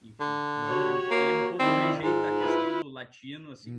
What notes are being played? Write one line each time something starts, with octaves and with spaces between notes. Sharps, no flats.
D3
F#4 G4 C#5
A#3
D#3 C4 E4 D5
G#2 F4
E4 F4 B4